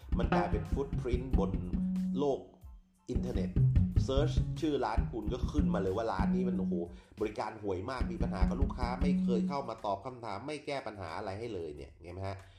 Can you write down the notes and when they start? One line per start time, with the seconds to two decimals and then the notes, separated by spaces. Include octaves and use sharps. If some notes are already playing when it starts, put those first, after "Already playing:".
0.12 F#3
0.23 D#3
0.32 F3
0.52 D#3
0.72 D#3
0.93 C#3
1.13 D#3
1.33 F#3
1.54 F3
1.73 F#3
3.15 F#3
3.35 F#3
3.56 C3
3.76 F#2
3.96 G#2
4.17 C3
4.37 C#3
4.97 D#3
5.28 C#3
5.43 D#3
5.58 F3
6.19 F#3
8.01 F#3
8.20 F3
8.41 F#3
8.62 G#3
8.82 F#3
9.01 F#3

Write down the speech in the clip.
มันกลายเป็น footprint บน โลกอินเทอร์เน็ต search ชื่อร้านคุณก็ขึ้นมาเลยว่าร้านนี้มันโอ้โห บริการห่วยมากมีปัญหากับลูกค้า ไม่เคยเข้ามาตอบคำถาม ไม่แก้ปัญหาอะไรให้เลยเนี่ยไงไหมฮะ